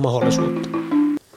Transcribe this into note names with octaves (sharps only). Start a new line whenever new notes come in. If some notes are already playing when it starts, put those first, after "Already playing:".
E3 A3 C4 C5
F4
E4
E4
D4